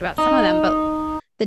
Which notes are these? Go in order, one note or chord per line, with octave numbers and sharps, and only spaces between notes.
D#4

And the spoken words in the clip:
about some of them but the